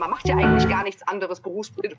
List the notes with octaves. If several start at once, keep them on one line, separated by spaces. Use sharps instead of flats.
D#2 F#4
A1 A3 F#6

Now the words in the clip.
Man macht ja eigentlich gar nichts anderes berufspolitisch.